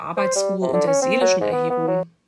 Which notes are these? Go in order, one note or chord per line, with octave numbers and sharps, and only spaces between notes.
C5
G3
C3
D3
C#4
C4
F#3
G#2
B3
B3
F#3